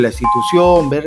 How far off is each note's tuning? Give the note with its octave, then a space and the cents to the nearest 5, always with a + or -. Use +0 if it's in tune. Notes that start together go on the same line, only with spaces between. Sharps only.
G#5 +0 C6 +0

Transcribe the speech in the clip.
la institución, ver